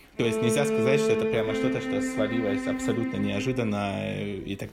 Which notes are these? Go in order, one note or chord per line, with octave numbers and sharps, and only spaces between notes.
A3
C4
C4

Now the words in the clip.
то есть нельзя сказать, что это прямо что-то, что свалилось абсолютно неожиданно э, и так